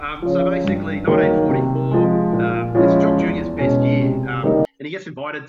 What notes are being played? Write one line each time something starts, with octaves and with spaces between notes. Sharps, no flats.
C#3 F3
G2
D#3 F#3 A#3
C3
F3 G#3
A#2
F3 G#3 C#4 E4
E2
B2 G#3 C#4
C3
D#3 G3 A#3 D#4